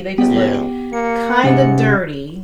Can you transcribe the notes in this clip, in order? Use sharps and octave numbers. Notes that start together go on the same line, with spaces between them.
C#2 B3 G4
A#3 C#7
G#2 C3 C#4 F#5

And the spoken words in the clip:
They just yeah. look kind of dirty.